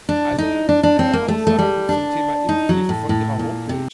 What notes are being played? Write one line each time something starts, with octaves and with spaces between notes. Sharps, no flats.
D4
D#4
D4
D4
C4
A#3
A3
A3
G3
D4
D#4
F#3
A2
A2
A#2
C3